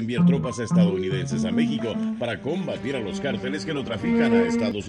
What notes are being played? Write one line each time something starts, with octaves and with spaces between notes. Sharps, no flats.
F3
D#2
C6
F3
F#4
C#3
A3
A#3
A3
E5
A3
G3
A#3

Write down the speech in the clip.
enviar tropas estadounidenses a México para combatir a los cárteles que lo trafican a Estados